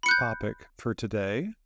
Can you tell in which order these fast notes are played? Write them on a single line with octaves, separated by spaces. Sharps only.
B5 C#7 F#6 G6